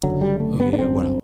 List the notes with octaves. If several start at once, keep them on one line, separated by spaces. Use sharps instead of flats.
F#1 F#2 D3 F#3
G3
A3
B3
D4
G1 F#2 D3 C4